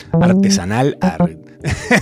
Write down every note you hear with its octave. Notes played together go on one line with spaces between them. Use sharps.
E3
F3
F#3
G3
F#3
F3